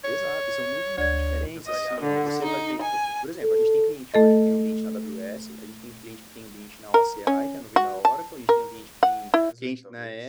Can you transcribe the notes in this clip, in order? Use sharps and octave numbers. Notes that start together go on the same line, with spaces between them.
C#5
D2 C#5 D5 G#6
D#5
D3
D#4
G#5
A4
A3 A4 D#5
A#4
C#4
F#4
A5
A#4
F#5
E4